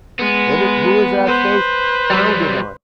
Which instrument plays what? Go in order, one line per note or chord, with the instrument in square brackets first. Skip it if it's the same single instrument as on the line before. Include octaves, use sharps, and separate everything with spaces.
[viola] G#3 [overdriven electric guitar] B3
[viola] B4 C5
[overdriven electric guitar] F#3 G3